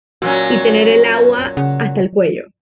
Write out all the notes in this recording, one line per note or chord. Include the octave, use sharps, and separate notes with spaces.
A#2 F#3 C#4 F#4 C#5
C#3 F#5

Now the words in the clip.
y tener el agua hasta el cuello